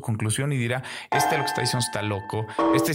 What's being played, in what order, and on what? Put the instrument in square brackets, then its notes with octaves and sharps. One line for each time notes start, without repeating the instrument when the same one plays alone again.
[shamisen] D#4 F4 [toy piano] F#5 G#5 [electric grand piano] A5 G6
[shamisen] G#3 G4 A#4 [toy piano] E4 D5 C#6